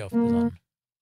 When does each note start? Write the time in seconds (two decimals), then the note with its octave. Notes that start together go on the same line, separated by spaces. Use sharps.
0.13 A#3